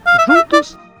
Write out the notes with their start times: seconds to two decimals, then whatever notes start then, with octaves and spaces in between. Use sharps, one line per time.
0.07 F5
0.19 E5
0.29 F5
0.35 E5
0.53 D5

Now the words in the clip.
Juntos